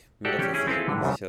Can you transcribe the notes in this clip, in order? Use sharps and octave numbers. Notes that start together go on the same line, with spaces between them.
F#4 G4 A4 D5 E5 F#5
C4 C#4 G4
C#4 E4 G#4
C4 E4 G#4 A4 B4 F5
G2 D3
C2 F#2 C#3